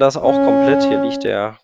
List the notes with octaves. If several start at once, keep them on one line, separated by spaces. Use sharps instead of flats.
C#4